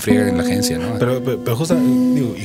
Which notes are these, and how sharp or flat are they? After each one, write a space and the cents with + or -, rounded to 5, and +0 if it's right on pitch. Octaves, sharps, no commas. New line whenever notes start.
B3 +0
B3 +35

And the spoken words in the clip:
friega en la agencia, ¿no? Pero, pero, justa, digo, y